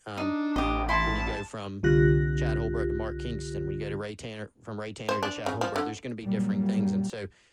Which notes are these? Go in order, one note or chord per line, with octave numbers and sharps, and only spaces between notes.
D4 D#4
A1 G4 D#5
E4 A5 C6
C2 D3 F4 G4 F#6 A#6
C5
D4
C#3
F3
D3
A#2 F#3 G3 A#3